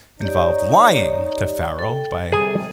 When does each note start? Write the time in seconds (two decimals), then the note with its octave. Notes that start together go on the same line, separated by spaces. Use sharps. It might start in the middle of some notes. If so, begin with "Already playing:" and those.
0.21 D#4 G4 C#5 D5
1.79 A4 G5
2.32 C3 G3 G#4 G#5